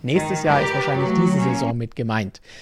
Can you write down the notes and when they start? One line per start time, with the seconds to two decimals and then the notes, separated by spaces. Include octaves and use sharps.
0.13 D#3
0.44 G4 A#4 B4 D5
0.95 F#3 A3
1.37 A#3 C#4